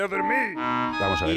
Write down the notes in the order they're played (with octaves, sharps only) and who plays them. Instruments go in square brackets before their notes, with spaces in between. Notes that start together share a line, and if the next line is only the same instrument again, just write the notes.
[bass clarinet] D4
[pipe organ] B2 [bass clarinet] D#4
[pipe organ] G#5 D#6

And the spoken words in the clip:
a dormir. Vamos a ver.